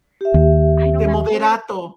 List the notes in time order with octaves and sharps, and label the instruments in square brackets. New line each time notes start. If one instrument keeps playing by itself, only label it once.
[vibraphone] G4 E5
[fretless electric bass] D#2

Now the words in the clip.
Ay, no de moderato.